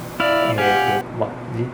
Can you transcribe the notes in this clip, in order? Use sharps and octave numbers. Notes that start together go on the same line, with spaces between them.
E4 D5 F5
G4 F5 F#5 G#5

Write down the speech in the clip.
えーとまあ、